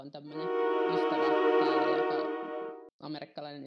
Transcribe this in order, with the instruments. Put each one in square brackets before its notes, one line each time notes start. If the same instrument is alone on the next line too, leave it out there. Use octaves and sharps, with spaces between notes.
[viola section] D#4 E4 F#4 G4 A#4 D#5